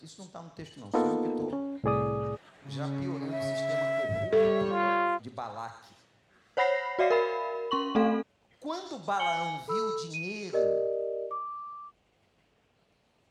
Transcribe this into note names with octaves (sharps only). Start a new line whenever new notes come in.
A#3 B3 D#4 F4 A4 A#4
C#4
C2 A2 G#4 D5 D#6
C#3
E5
G3 A4 C#5
F4
C5 C#5 F#5 B5 A#6 C7
F#4 D5 E5 F5 C7
A#4 B5
C#4 C6 C#6 F#7
A3 C4 A4 F5
G#5 C#7 F#7 G7
A4 B5 E6
D#7
G4 A#4 D5 D#5
D6